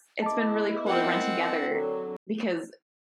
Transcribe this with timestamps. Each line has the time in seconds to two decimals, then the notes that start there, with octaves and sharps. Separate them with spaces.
0.22 B3 E4 D#5 A5 D6
0.86 C4 A#4 F#5 G5
1.70 D3 F#3 A4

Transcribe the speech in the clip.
It's been really cool to run together because